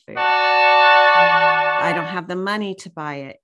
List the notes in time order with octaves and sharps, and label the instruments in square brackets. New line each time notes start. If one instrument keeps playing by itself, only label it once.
[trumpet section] F#4 D5 A5